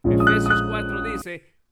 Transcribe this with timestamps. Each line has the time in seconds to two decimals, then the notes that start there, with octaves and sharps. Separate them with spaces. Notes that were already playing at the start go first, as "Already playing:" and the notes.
0.04 A#1 A#2 G#3 C#4
0.20 D#6
0.27 F#6
0.46 D#6
0.50 F#6